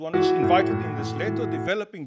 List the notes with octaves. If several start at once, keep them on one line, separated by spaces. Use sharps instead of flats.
E3 F#4
A2
A2
E3
E3